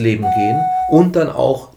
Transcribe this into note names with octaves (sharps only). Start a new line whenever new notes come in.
F#5